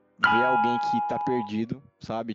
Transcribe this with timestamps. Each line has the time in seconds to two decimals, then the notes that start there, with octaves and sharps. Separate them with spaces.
0.24 G#5 B5 F6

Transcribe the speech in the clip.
ver alguém que tá perdido, sabe?